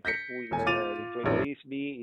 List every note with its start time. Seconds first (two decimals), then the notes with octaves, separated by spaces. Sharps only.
0.05 G6 A#6 B6 C#7
0.51 E1 G#5
0.66 F4 D6 A6 D#7 F7
1.23 A1 F2 D3 E4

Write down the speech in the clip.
per cui eh, certo. i tuoi egoismi,